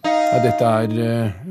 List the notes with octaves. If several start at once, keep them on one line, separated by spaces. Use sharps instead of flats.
D#4 F5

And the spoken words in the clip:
Ja, dette er eh,